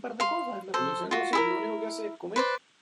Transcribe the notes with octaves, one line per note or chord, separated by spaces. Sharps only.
F5 C6
A4 C5
F4 F#4
E4 G#4 A#4
B4 C5 D5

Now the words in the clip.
par de cosas en la Y dice, película no, sí, lo único que hace es comer,